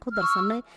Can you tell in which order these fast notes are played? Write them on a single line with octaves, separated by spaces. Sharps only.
F6 E6 C#6